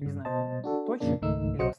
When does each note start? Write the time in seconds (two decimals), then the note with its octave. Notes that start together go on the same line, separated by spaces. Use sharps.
0.02 G2 C#3
0.25 B2 C5 D#5 A5
0.64 D4 F#4 A4
1.00 F2 A#2 C#3 A#3 D4
1.22 C#2 G#2 D#3 A3 D#4 E6
1.59 B1 F#3 F#4 C5 D#5 C#7